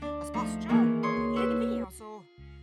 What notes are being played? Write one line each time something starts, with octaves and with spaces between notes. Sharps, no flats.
D4
F3 A3 D#4
D#3 E3 A#3 B3 D#4 G#4
C#5 C6 D#6
F#4 B4 E6